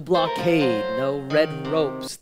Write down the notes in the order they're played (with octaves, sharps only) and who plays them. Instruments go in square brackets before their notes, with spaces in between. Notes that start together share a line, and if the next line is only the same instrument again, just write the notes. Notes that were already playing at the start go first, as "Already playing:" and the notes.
[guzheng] A3 [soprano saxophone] C5
[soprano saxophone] A#4
[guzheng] F3
[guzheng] F#3 [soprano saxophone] C5
[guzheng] D#3
C3